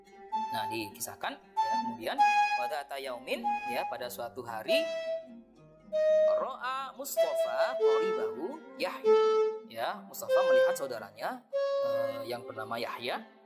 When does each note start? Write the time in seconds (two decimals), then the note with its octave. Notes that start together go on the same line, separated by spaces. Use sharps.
0.32 A5
1.57 A5
2.19 G#5
3.44 G#5
4.68 E5
5.93 D#5
7.17 E5
7.38 E5
7.58 E5
7.80 A4
9.04 A4
10.28 C5
11.53 C#5